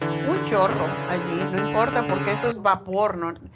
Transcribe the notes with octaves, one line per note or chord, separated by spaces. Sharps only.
D3 E3
D3
C#3
D3
D3
D3
C#3